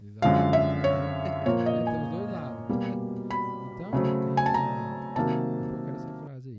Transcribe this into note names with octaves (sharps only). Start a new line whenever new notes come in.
F#2 D3 F3 G#3 F5
E5
C#5
A#2 F3 A#3 C#5
D#5
G#5
B2 G3 A#3
B5
C#3 F#3 A3 C4
G#5
A5
A#5
C3 D#3 F#3 A#3 A5